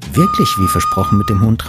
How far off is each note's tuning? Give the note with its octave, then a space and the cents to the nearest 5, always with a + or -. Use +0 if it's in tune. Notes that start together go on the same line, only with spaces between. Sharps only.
D#6 -25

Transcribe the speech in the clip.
wirklich wie versprochen mit dem Hund